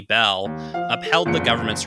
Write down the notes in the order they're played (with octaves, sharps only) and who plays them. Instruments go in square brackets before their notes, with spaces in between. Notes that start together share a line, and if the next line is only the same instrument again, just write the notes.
[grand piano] D#2
[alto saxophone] F3 [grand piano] F5
[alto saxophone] A4
[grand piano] F#1 E2 C#7 [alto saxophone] F4